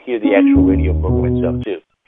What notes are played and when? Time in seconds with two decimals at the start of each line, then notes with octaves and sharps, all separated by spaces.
0.25 C#4
0.55 D#2
1.08 B2